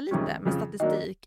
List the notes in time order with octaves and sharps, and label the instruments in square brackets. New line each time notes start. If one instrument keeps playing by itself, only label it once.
[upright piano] F2 C3 D#3 G#3 C#4
F2 C#3 F3
[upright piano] D#3 F#3 A#3 D4 [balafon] D#5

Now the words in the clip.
lite med statistik